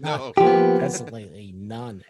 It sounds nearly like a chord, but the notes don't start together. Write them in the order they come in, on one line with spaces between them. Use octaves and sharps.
G4 F3 A#3 B3